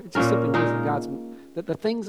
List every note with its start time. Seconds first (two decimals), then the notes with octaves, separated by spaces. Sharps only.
0.15 A#2 A#3 C#4 A#4
0.54 A#2 G#3 D#4 A#4